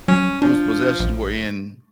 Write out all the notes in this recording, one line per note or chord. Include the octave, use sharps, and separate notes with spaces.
F#3 C#4
F3 D4
A#1